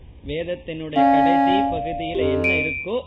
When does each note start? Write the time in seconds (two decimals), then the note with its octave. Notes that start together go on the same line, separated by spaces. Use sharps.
0.96 C#4 D5 F5
2.15 F2 G4
2.44 D7 D#7